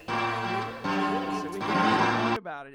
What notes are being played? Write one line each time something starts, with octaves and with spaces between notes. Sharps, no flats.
A2
F#2
A2
G#2
F#2
G#2
B2
A2